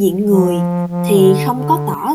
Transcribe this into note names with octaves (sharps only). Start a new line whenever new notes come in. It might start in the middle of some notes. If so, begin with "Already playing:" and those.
F3
F3
D3
D3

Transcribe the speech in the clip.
diện người thì không có tỏ